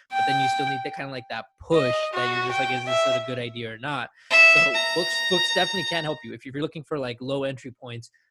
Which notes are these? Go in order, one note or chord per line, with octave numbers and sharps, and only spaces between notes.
G5
D#5
F#4
G5
E5
E5
A#5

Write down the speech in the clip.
but then you still need that kind of like that push that you're just like is this a good idea or not? So books books definitely can help you if you're looking for like low entry points